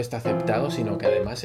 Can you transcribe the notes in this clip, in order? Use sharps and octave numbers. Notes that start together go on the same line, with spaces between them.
E3 F3 C4
G#4 C5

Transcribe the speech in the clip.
está aceptado, sino que además